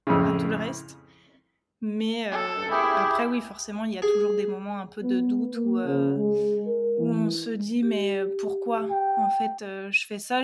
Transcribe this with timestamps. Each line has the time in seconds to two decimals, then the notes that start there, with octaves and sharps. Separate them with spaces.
0.07 F2 A2 C#3
2.31 A4
2.71 E4 G4 G#4
4.02 G#4
5.03 B3
5.54 A#3
5.85 C#3
6.17 G#3
6.67 A#4
6.99 E3
7.83 G4
8.90 G5